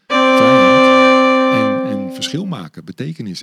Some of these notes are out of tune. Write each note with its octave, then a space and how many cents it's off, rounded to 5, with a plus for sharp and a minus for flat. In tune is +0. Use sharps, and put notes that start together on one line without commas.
C4 +0 D5 +0